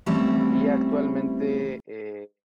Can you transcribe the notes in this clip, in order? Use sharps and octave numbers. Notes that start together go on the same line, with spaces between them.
E3 G3 A3 C4 C#4 E4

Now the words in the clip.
Y actualmente eh,